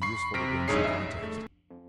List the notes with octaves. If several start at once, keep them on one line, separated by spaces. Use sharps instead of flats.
B5 C#6 C7
C3 F6 A#6 B6 D7
A1 G2 D#4 G#4 C#5 C7
E5
A3